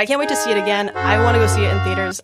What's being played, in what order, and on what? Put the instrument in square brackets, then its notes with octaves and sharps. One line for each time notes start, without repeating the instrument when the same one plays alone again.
[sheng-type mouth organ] D#4 G#4
[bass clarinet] F#2 [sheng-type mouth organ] F#4 A4 C5
[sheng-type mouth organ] F#4 F5